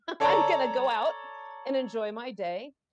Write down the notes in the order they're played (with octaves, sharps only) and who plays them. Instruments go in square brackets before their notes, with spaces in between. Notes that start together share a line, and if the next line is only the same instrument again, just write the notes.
[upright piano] A4 C#5 D5 A5 A#5